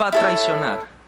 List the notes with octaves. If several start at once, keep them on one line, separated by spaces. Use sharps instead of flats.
E4 A4 C#5